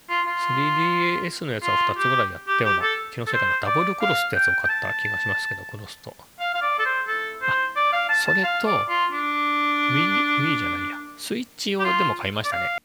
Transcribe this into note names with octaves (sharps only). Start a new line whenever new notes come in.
F4
F4
F4
G4
G4
G4
A4
A4
C5
D5
F5
G5
G5
A5
F5
F5
D5
A4
C5
A4
C5
D5
F5
A5
A5
F5
D5
F4
D4
G4
F4
D5
F5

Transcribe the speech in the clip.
3DS のやつは2つぐらいやったような気のせいかな。ダブルクロスってやつを買った気がしますけどクロスと。あそれと Wii, Wii じゃないや。スイッチ用でも買いましたね。